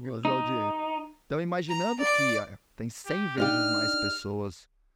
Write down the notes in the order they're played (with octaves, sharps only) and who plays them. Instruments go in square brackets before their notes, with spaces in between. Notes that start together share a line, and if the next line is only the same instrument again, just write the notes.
[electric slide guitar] D#4
[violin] A#5
D5 D6
[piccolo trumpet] G4
[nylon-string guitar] D4 D#4 G4 [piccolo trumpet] F6